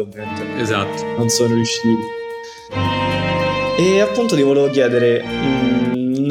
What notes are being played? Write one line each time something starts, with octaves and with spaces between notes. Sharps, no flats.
G2 D#3 A3 D4 A4
A#4
G1 G2 F3 C4 D#4 C5
D5
D#5
A#1 A#2 F3 A#3 D4 G5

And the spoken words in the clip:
ovviamente. Esatto. Non sono riusciti. E appunto ti volevo chiedere mm,